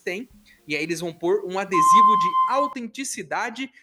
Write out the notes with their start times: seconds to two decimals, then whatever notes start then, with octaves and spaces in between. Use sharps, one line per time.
1.73 C6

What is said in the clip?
têm, e aí eles vão pôr um adesivo de autenticidade